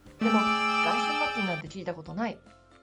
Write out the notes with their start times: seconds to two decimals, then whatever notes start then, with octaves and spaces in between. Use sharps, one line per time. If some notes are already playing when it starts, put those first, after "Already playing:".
0.21 A3 G#4 D5 G5 E6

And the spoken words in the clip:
でも、外旋の筋なんて聞いたことない。